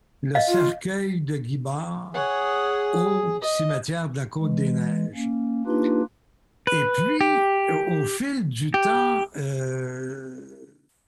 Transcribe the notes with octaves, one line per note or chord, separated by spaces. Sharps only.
D#5 F5
F4
G#4 C#5 F#5
D#5
E3 G#3
A#3 C#4
A#3 D4 D#4 F4 G4 B4
B4
G4
G4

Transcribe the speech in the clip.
le cercueil de Guibard au cimetière de la Côte des Neiges. Et puis, au fil du temps, euh,